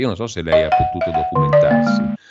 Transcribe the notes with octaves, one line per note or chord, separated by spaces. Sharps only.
D#5
F#5
E5
F#5
D3
D5
A#3
G#3